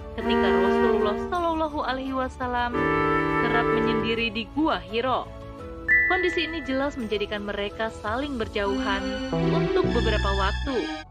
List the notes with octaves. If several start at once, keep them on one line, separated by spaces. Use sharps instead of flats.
A#3 G4
D#3 D4 E4 G4 A4
A6 B6
C4 F#6
E3 E4 F#4 G4
B1 A5 G#6 A6
D#4 G5 G#6